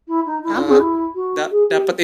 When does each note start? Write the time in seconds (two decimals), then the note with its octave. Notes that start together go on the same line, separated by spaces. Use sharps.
0.08 E4
0.26 D#4
0.43 E4
0.56 F4
0.68 G#4
0.80 E4
1.15 F#4
1.51 G#4
1.69 G4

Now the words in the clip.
sama. da- dapat